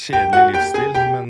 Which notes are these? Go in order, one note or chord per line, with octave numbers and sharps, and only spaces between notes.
G4 G5
F#4 F#5
G4 G5
G#4 G#5
G4 G5